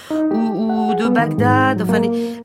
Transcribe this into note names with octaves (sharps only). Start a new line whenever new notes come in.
D#4
G4
F#5
G#4
B3
D#3
G#2
F#3
A#3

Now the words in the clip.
ou, ou de Bagdad. Enfin, les,